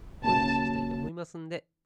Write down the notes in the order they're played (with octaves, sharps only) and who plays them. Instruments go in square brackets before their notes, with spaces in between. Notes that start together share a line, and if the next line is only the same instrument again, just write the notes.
[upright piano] D#2 C#3 F#3 [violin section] A5